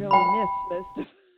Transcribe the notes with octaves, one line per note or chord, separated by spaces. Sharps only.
G5 B5